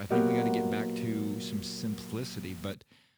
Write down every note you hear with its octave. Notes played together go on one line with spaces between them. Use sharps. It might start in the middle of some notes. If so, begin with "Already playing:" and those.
A#2 F#3 B3 G4 A#4 D#5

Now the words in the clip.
I think we got to get back to some simplicity, but